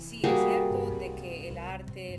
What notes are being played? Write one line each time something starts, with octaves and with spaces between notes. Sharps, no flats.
G3 A#3 F#4 G#4